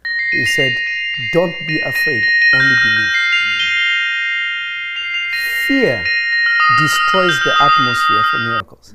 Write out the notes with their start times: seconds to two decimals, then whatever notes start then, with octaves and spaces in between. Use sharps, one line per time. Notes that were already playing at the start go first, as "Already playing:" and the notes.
0.05 A#6
0.19 C7
0.32 A#6 D#7
0.46 C7 F7
0.60 C7 F7
0.86 A#6 D#7
1.14 C7
1.69 A#6 D#7
1.95 A#6 D#7
2.23 A#6 D#7
2.42 A#6 D#7
2.53 F6
2.60 G6
2.78 F6
2.96 G6
3.14 C7
3.32 C7 F7
3.59 D#7 G7
4.96 C7 F7
5.14 C7 F7
5.33 A#6 D#7
6.05 A#6 D#7
6.32 A#6
6.46 F6
6.60 D#6
6.78 F6
6.96 F6
7.14 F6
7.29 G6
7.41 F6
7.56 D#6
7.69 D#6
8.24 F6